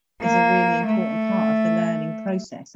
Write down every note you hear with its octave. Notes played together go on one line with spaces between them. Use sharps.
A#3
A3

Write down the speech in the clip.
is a really important part of the learning process